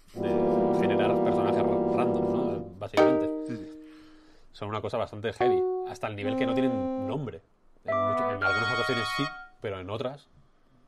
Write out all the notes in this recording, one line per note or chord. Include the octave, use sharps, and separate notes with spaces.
E3 G3 A#3 B3 F4 F#4
D#4 G4 A#4
F#4
C4
B3 E5 D6
D#5 F#5 C#6 F6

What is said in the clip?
de generar personajes ra- random, ¿no? Básicamente. Son una cosa bastante heavy. Hasta el nivel que no tienen nombre. En, mucho- en algunas ocasiones sí, pero en otras,